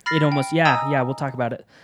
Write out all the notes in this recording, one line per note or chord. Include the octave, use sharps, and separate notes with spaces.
B5 F6 A6 A#6 C7
G5
D#5 G#5 A#5 D#6 E6